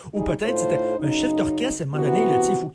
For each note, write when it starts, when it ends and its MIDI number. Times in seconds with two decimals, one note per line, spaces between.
0.15 0.33 55
0.15 0.33 63
0.15 0.33 68
0.44 0.96 45
0.44 0.96 63
0.44 0.96 65
0.44 0.96 69
0.44 0.96 72
0.98 1.76 42
0.98 1.76 49
0.98 1.76 63
1.95 2.66 48
1.95 2.66 52
1.95 2.66 59
1.95 2.66 66